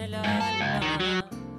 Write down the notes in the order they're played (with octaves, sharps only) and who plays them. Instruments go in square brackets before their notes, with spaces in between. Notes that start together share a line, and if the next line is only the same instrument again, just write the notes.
[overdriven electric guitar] G#2
A4
C#2
D#3
F#3